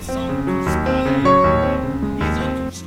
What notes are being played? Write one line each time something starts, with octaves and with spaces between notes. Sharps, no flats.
C4
C#3
F#3
D#2
C4
C#3
F#3 C#5 C#6
D#2
C4
C#3
G#3
D#2
C4